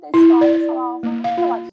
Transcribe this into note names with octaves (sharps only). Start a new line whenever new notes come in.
E4
D5
A#3
F5
F4